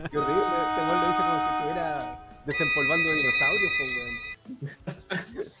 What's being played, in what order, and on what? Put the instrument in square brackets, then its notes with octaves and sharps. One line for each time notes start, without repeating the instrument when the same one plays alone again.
[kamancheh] D#4 F#5 [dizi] D#6
[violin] D#6 B6